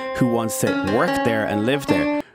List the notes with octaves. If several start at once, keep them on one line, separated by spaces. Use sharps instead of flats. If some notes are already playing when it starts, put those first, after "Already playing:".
Already playing: C4
C#4
C4
C#4
D4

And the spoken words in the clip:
who wants to work there and live there.